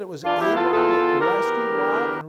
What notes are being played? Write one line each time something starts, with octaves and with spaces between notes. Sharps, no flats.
E2 D4 F4
E4 G4
E2
F4 A4
E2 F4 A4
E2
E2 G4 A#4
E2
D3
E2